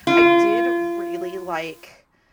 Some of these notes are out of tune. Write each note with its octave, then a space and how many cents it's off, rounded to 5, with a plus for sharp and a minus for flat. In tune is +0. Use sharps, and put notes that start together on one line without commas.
F4 -30